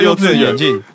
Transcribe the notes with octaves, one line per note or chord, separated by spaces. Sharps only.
G#3
G3
A#3
G#4
G4